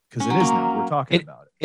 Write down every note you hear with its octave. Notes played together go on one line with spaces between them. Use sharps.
C#4
F#3
A#3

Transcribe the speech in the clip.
Because it is now. We're talking it, about it.